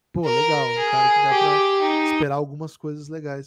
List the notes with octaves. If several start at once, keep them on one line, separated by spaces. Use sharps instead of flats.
A#4
G#4
G4
D#4